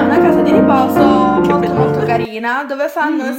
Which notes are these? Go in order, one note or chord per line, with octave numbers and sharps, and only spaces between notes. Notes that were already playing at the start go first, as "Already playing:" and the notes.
Already playing: G2 A#3 C4 D4 D#4 F4
F3 F4
D#4
D4
G2 C4 D#4
D2 D4 F4
F3
D3